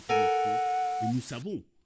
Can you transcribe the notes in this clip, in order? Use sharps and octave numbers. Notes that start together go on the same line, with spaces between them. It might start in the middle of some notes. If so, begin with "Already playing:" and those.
A4 A#4 F#5 G#5